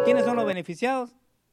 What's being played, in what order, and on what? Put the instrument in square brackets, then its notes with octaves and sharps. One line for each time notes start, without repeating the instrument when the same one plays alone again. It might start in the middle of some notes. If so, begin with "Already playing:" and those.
Already playing: [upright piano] A4 B4 C#5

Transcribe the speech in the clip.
¿Quiénes son los beneficiados?